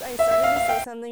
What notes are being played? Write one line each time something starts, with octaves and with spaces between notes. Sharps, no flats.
E5
E5
F5
F5
G5